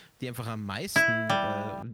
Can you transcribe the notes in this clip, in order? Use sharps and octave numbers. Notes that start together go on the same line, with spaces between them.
E4
G3